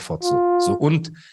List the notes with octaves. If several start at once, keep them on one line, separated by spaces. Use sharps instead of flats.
F4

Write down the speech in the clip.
Fotze. So, und